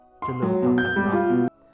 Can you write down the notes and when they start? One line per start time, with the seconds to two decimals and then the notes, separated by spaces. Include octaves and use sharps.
0.22 C6
0.42 F#3
0.62 B2
0.78 G6
0.96 G3
1.13 F4
1.29 B2